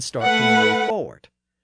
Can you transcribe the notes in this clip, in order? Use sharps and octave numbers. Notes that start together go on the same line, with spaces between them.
A3 B4 F#5